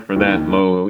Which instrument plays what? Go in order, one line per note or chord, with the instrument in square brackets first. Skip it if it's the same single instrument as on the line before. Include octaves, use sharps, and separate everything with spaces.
[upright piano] D#2